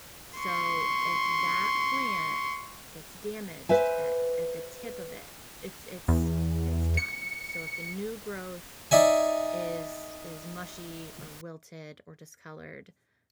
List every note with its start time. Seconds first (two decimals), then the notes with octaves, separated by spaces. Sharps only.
0.39 C6 C#6
3.69 B4 C5 E5 G#5
6.08 E2
6.97 C#7
8.91 D#4 D5 E5 G#5